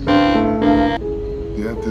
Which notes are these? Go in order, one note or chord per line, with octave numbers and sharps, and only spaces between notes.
G2 C4
A3
G2 A#3